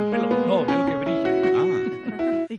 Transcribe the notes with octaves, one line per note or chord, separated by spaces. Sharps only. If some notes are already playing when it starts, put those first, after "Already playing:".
Already playing: G#3
A#3
B3
C#4
C#4
E4
F#4
F#4
E4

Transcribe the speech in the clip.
el pelo? No, veo que brilla. Ah, Y